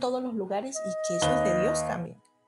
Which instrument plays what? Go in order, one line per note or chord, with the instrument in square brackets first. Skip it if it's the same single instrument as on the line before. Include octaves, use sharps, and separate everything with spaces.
[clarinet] D#5
[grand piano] D#2 B4 G7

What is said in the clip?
todos los lugares y que eso es de Dios también.